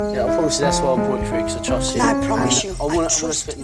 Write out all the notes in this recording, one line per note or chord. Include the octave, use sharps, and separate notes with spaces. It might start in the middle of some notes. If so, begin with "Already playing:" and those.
Already playing: G#3
E4
F3
G#3
E4
C4
C#4
B2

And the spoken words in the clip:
Yeah, I promise you that's why I brought you through because I trust you. No, I promise And you, I I want, I want to trust split you.